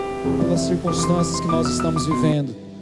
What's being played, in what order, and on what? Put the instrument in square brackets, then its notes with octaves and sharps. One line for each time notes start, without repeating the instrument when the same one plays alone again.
[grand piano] F2 C3 E3 G#4
D5
E5
F2 C3 E3 D6
D6
C6
D6
C6
E2 B2 D6
E6
E6
D6
B2 C6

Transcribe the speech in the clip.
pelas circunstâncias que nós estamos vivendo,